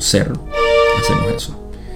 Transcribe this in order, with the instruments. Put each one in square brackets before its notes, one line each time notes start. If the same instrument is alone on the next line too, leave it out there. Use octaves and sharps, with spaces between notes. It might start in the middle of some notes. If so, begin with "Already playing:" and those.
[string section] A#4 [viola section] D5